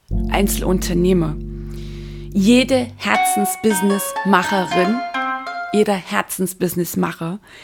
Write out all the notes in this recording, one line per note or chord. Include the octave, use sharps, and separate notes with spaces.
G1 F3 A3
F#4
D#4
C#5
A5
D#4
F4
F5
C4
F5